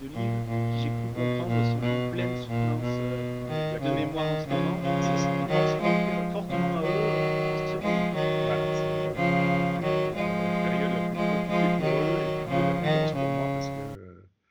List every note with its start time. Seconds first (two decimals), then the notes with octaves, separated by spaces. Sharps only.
0.14 A#2
0.48 A#2
1.15 B2
1.47 A#2
1.81 B2
2.15 B2
2.48 A#2
2.82 B2
3.48 D#3
3.81 C#3
4.14 D#3
4.48 C#3 F3
4.81 C#3 F3
5.48 D#3 F#3
5.82 F3 G#3
6.48 C#3 F3
6.82 D#3 F#3
7.81 F3 G#3
8.15 D#3 F#3
9.15 C#3 F3
9.82 D#3 F#3
10.15 F3 G#3
11.15 F3 G#3
11.48 F3 G#3
11.82 D#3 F#3
12.48 C#3 F3
12.82 D#3
13.15 C#3